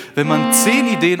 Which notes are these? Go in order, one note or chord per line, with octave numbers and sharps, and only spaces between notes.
A#3 C4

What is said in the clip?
wenn man zehn Ideen